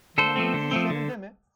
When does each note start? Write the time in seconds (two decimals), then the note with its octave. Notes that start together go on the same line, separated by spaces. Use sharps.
0.18 D3 A4 C5
0.36 F3 A3 C4
0.54 D3
0.71 F3 A3 C4
0.90 D3